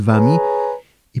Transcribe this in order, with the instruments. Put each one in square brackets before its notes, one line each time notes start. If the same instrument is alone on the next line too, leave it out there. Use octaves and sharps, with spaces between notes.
[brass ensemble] G#4 B4 C#5 G#5 A#5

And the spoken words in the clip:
Wami i